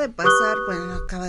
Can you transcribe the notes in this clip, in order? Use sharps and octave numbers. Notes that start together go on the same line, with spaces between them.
G4 B4 C#6 D#6 F#6 G7